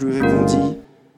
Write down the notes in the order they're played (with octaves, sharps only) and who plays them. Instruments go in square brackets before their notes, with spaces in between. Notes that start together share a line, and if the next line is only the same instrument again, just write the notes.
[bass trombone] G1 [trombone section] G2 G#3 F4 [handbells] A3 C#4 A#4